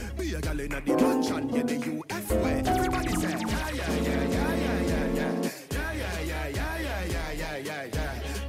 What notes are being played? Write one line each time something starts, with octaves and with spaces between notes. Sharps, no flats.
C#4 D#4 F#4 B4 C5
B3 C4 A4
A#3 B3 B4
C2 F#2 A3 D#4 F4 C5
E1 A#1 C4
E3 F#4 G4 E5 F#5
F3 A3 D#4
A3
F3 A3 A#3 C4 C#4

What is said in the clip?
be a gal in the mansion, yeah, the UF way. Everybody say, yeah, yeah, yeah, yeah, yeah, yeah, yeah. Yeah, yeah, yeah, yeah, yeah, yeah, yeah, yeah, yeah.